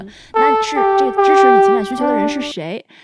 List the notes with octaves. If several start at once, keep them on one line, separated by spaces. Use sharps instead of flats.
A4
G4
G4
D4